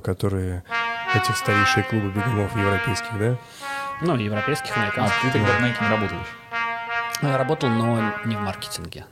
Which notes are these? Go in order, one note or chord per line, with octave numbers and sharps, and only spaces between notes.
A#3
F#4
C4
A#3
A#3
C#4
C4
G#3
A#3
G#3
A#3
A#3
A#3
C4
C#4
G#3
G#3